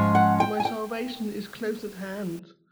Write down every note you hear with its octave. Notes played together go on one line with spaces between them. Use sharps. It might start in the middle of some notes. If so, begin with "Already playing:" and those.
Already playing: G#2 F3 G#3 C#4
F#5
G5
G#5
G5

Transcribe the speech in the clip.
For my salvation is close at hand,